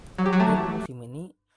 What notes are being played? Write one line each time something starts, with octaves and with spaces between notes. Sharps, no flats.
F#3
G4
F#3
A3